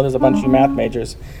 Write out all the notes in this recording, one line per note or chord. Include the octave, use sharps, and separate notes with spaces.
D4
G#3
C#4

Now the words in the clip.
there's a bunch of you math majors,